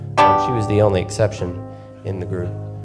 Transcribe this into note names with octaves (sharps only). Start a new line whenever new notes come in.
G3 B3 D4 G4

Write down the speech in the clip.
Um, she was the only exception in the group.